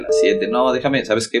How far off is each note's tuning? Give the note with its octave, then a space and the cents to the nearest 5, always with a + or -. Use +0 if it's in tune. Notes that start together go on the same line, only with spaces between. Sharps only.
A4 +0 D#5 -35